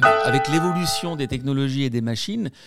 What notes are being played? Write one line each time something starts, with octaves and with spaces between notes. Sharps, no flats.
A4 E5 G5 D#6 F#6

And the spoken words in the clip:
avec l'évolution des technologies et des machines,